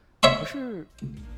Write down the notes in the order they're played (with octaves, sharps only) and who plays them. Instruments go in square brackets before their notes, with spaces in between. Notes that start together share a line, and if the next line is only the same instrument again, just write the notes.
[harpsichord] C#5 E5 B5 C6